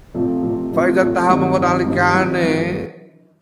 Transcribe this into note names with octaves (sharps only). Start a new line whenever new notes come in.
C3 F3 A3
C3 F3 A3
C3 F3 A3
C3 F3 A3
G2 D#3 G3 C4
G2 D#3 G3 C4
G2 D#3 G3 C4
G2 D#3 G3 C4
G2 F3 A3